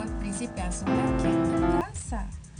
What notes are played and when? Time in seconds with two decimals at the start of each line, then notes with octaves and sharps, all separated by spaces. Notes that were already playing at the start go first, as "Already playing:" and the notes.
Already playing: A1 A2 E3 B3
0.87 A1 A2 C3 F3 C4
1.24 E3 E4
1.53 E4
1.62 F3 F4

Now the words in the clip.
al príncipe azul aquí en mi casa.